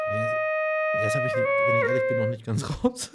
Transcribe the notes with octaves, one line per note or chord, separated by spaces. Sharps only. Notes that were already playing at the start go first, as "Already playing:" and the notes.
Already playing: D#5
C5
C#5
A#4
C5